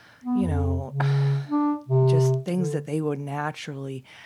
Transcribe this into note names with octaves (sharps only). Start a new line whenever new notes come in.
B3
F2
C#3
D4
C3
D3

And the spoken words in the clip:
you know just things that they would naturally